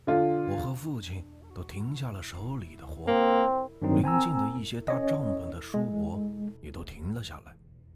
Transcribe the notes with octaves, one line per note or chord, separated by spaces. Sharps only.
D3 F4
A#3 C4
G2 D#3 F#3 C4 D#4
C4 G#5 A#5 E6
C#4 C#5 D#5
G#3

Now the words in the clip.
我和父亲都停下了手里的活，临近的一些搭帐篷的叔伯也都停了下来，